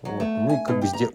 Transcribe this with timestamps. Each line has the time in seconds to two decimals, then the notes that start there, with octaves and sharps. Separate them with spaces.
0.05 F#3
0.20 A3
0.49 G#5
0.68 B2
0.81 G4
0.93 A#5